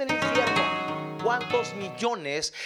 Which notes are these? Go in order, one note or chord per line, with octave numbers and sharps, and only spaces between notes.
D#4
G#3 C#4
D#4
F#4
F#3 G#4
D#3
F#3
G#4
B2 A4
B2